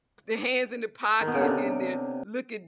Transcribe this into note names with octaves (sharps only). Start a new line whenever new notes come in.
D#3
B2
C#3
D3
C3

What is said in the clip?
the hands in the pocket and the looking